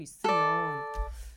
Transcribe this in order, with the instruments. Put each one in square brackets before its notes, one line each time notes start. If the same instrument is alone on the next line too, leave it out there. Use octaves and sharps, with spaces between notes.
[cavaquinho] A4 D5